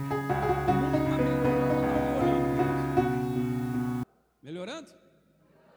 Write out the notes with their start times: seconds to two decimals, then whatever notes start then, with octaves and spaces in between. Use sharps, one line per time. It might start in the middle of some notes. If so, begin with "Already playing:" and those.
Already playing: C#3
0.11 G#4
0.29 C#2 F#4
0.42 G#4
0.49 F#4
0.68 C#3 F#4
0.93 D#4
1.06 C#3
1.19 B3
1.44 C#3 B3
1.70 D#4
1.83 C#2
1.95 D#4
2.20 C#3 F4
2.59 C#3 F#4
2.97 B2 F#4
3.36 B2
3.74 B2